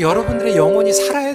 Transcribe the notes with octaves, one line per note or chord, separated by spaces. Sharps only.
C3 G3 C4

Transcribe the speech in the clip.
여러분들의 영혼이 살아야